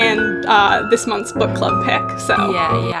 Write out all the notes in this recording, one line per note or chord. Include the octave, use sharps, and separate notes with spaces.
C#3 F3 A#3 G#6
F#6
F6
E6
A2 F#3 A3 C4
D#6
D#6
D6
C#6
A#2 F#3 A#3 D6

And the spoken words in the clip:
and uh, this month's book club pick. So Yeah, yeah.